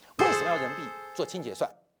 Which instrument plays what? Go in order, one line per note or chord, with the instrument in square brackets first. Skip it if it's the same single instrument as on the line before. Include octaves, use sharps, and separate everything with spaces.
[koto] G#4 A4 C5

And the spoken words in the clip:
为什么要人民币做清结算？